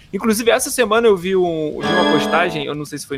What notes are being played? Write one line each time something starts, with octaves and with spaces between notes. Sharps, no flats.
G#3 A3 B3 D4 G5 G#6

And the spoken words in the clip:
Inclusive, essa semana eu vi, um, eu vi uma postagem, eu não sei se foi